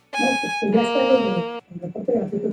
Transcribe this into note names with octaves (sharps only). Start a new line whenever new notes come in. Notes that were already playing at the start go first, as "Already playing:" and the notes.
G#5
A#3